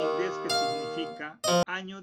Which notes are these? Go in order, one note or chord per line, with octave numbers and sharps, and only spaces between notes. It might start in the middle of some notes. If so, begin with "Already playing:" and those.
Already playing: D#2 D#3
F5
F3 D#5